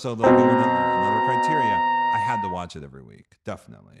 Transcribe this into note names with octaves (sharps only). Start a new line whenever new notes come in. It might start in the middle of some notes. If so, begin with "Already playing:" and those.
B2 C4 A#5